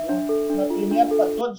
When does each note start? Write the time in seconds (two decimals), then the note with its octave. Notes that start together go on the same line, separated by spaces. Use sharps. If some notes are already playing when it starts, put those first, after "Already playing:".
Already playing: E5
0.09 D4
0.29 A4
0.50 D4
0.70 F4
0.91 D4
1.11 A4